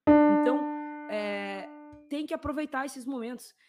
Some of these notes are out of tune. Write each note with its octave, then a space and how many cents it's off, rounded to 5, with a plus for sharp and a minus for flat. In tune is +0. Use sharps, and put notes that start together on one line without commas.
D4 +20